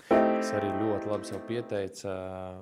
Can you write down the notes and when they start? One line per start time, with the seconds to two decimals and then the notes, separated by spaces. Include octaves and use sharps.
0.11 A3 C4 D#4 E4 G4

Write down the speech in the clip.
kas arī ļoti labi sev pieteica